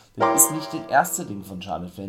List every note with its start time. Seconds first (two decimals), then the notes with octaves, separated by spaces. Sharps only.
0.20 E4 A#4 C#5 G5 C6 D6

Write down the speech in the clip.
das ist nicht das erste Ding von Charlotte Flair.